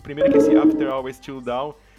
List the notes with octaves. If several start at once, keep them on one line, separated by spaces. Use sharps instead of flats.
C#5
C#4
A4
D#4